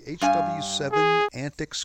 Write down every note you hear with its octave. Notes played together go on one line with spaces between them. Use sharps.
G2 F5 G#5
G#4